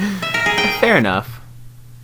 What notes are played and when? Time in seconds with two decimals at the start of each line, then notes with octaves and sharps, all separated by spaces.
0.22 E5
0.34 A#4
0.46 G#4
0.58 G5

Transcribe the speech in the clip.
fair enough